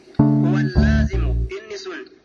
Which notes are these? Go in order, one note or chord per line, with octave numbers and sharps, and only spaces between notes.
C#3 A3 D4
A1 D2 D3 A3
A#1